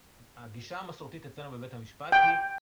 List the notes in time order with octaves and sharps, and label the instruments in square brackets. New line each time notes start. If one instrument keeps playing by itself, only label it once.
[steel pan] G5